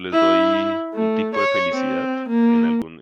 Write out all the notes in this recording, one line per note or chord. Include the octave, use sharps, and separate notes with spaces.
E4
A3
C#5
C4
A#3